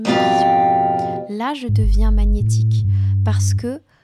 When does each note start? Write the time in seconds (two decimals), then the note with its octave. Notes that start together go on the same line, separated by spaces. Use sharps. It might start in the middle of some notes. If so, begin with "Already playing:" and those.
0.05 F2 G#2 B2 D#4 F4 G4
1.69 G#2
1.83 G1
2.40 A2
2.84 G2